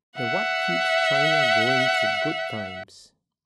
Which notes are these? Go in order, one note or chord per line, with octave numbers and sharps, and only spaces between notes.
E5 F#5